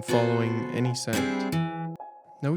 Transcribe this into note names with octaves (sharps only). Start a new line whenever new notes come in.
B3 F#4 A4 C5
G3 C4 D4 E4 G#4
E3